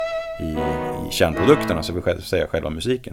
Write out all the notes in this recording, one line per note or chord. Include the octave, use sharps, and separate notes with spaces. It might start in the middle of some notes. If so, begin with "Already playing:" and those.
Already playing: E5
D#3 F#3 B3
A2 E3 A3 D#5